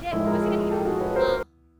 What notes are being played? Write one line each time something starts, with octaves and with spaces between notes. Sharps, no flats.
A2 F3 G#3 E4
G#4 A#4
G#4 A#4
G4 A4
F#4 G#4
B4 C#5
A#4 C5